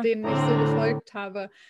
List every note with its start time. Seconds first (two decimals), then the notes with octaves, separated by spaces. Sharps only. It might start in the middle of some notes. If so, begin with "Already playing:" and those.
0.24 A2 D3 C4 D4 A#5